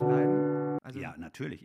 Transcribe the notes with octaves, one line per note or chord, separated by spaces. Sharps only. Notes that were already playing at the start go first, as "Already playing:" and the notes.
Already playing: B2 D3